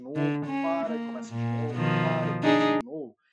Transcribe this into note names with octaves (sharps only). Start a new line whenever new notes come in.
D3
C#4
A#3
A#2
B2 D#3 F3
D4 D#4 G#4